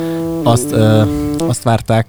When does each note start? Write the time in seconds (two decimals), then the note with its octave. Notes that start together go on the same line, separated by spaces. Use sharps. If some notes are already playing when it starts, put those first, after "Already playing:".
Already playing: E3
0.43 D3
0.53 B2
0.63 D3
1.40 E3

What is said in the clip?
azt, azt várták,